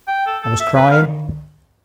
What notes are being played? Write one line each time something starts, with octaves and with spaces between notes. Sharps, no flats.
G5
A4
A4
E5
B4
F5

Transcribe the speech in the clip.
I was crying.